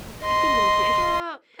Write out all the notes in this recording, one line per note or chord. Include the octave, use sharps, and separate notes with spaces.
D#5 C6